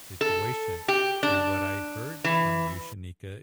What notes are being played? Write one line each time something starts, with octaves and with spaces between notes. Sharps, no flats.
A4
G4
D4
E3